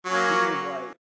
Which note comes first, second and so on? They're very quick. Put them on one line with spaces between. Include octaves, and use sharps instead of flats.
F#3 C#4 A#3